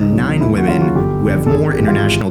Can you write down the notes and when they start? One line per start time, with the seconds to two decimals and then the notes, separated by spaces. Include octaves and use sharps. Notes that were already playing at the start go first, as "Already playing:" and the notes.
Already playing: C#2 D#4
0.12 B2 F#3
0.28 D#4
0.40 D#2 E4
0.58 F#4
0.68 C#3 F#3 F4
0.82 F#4
0.95 G1 G4
1.23 F2 D3
1.46 A4
1.51 G#1 G#4
1.69 G4
1.79 G#2 E3
1.88 F4